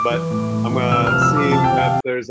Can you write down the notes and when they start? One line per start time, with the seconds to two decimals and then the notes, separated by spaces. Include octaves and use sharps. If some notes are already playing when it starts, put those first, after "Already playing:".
Already playing: D6
0.10 E3
0.31 A2
0.51 A2
0.70 E3
0.91 C3 E6
1.07 F3 F6
1.22 E6
1.32 F3 D6
1.51 C3 A5
1.64 G5
1.72 C3
1.78 F5